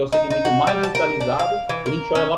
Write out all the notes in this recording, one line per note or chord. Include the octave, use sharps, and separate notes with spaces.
D#4
D#4
F#4
G3
A5
A#4
D4
F5
E3
A#4
C#4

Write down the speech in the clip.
é o segmento mais digitalizado, e a gente olha lá